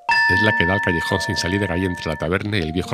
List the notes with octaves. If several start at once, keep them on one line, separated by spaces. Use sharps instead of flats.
A#5 A6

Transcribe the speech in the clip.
es la que da al callejón sin salida que entre la taberna y el viejo